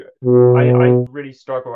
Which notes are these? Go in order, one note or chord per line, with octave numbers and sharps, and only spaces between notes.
B2